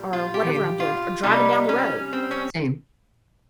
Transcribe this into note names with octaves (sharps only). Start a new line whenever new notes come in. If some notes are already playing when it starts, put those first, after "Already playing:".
Already playing: A#2 G3
F4
G4
F4
C3 G3 A#3 D#4
C#4
C4
C#4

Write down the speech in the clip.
or whatever Yeah. I'm doing, or driving down the road. Same.